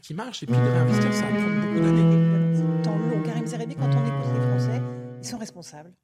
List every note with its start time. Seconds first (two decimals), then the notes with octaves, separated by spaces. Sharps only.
0.49 B2
0.90 G#3
1.31 G#3
1.73 E3
2.55 D#3
3.78 C#3
4.20 B2